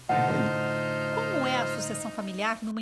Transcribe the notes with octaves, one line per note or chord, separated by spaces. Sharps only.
A2 D3 D#4 F4 C5 F#5